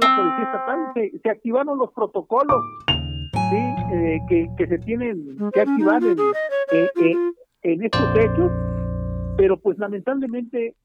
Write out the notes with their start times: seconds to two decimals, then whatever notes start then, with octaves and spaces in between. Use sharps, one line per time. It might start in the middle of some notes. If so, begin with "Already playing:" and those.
0.02 C4
2.49 D6
2.88 D#2 C#3 F7
3.33 A2 F#3 G#5
3.77 D1 A#2 F3
5.38 G#3
5.52 C5
5.65 C#4
5.79 D#4
6.00 F4
6.17 G#4
6.34 D#5
6.50 C#5
6.68 C#5
6.96 F4
7.12 F4
7.93 A#1 F2 C5 D5